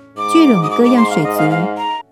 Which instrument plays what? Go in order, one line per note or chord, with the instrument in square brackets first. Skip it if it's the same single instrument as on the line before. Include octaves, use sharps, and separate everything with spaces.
[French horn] G#2 [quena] D6
[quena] D#6
D6
D6
C6
F5
[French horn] G#2 [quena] D#5
[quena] F5
F5
A#5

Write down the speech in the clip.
聚拢各样水族。